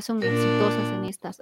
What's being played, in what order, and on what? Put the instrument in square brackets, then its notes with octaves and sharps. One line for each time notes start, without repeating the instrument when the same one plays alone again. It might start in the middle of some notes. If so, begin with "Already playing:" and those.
[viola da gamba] A#2 D4 [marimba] A#4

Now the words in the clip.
son exitosas en estas